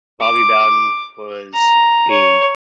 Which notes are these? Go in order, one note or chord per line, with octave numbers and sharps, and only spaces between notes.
D6
A#5
C#5